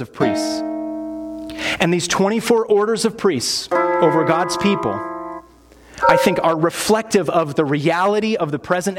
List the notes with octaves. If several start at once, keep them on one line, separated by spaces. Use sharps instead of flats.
A3 D#4 D#5 F5 G#5
F3 E4
C5 C#5 A#5 E6 F6 G6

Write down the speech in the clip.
of priests. And these 24 orders of priests over God's people I think, are reflective of the reality of the present